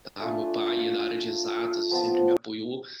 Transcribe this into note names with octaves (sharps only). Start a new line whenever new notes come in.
A3 D4 F4 G#5
F3 B3 F4 A5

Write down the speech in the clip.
Tá? Meu pai é da área de exatas e sempre me apoiou,